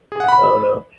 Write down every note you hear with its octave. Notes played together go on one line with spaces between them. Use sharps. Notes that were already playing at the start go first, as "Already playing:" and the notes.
G#4
F#5
B5